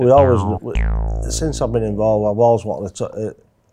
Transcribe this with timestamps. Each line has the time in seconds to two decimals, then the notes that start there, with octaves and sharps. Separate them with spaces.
0.17 F#2
0.75 A1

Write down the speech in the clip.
No, we always we, since I've been involved, I've always wanted